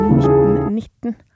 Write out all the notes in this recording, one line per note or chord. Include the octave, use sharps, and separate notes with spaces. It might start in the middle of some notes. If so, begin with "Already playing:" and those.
Already playing: D#2 A4
C#3 E3
G#4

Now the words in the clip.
1919.